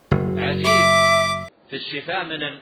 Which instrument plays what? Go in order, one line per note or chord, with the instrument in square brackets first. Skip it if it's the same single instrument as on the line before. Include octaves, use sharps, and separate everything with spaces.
[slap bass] F#1
[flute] E5 [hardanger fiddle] D6